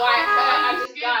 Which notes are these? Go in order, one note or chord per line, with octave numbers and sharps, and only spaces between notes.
C#5
E4
G#4